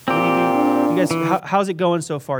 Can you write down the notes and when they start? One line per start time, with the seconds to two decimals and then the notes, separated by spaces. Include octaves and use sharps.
0.08 A#2 C4 G4
0.55 D4
1.11 E3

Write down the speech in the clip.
Does anybody? You guys? How, how's it going so far?